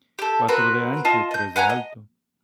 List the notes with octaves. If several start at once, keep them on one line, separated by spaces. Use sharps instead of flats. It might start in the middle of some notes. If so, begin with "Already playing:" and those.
G4 A4
C4 F#4 A#4 B4
F4 D#5 A5
D#5 G6
B4 F#5 G#5 A#5
D#5